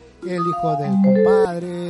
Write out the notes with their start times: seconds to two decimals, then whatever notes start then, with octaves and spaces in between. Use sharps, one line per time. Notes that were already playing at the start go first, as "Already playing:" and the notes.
0.23 F4
0.38 D#6
0.53 F5
0.69 G#5
0.84 G3
1.04 C5
1.16 A4
1.29 A4